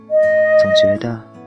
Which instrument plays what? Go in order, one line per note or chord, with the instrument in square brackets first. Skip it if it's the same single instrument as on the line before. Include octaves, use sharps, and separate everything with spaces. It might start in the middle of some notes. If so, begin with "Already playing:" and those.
[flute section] D#5